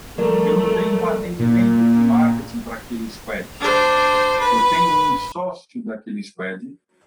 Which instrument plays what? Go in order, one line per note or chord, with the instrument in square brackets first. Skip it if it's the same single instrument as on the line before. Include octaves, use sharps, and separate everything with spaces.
[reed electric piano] F3 G3 [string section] A3 [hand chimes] A#4 D5
[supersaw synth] A#2
[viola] D4 C5
B4